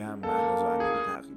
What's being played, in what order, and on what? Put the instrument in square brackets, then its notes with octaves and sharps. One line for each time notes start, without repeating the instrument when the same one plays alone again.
[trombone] A#3 [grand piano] A4
[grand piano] G#4